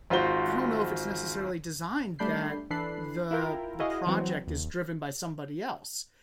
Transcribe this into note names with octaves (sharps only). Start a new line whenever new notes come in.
G#1 F4 F#4 C5 G7
G3 A3 D4 B5 G6 C7
E3 D4 A4 B5 F#6 C7
E4 F4 A#4 G5
E4 F#4 G#4 D#5 F5
E3 F#3 C4 F#4
D#2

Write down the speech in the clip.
I don't know if it's necessarily designed that the the project is driven by somebody else